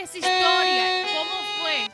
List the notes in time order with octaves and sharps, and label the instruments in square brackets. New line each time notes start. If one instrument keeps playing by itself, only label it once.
[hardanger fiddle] F#4
G#4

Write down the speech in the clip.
es historia cómo fue